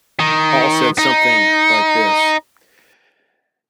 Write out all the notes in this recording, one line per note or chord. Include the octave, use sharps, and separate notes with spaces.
D#3
D#4